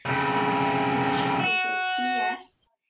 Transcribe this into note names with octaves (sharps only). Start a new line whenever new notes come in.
F2 C#3
F#4